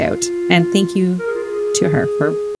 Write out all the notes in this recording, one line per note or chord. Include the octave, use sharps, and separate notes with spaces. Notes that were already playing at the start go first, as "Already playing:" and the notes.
Already playing: F4
A#4
G#4
F4
G#4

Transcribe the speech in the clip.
out. And thank you to her for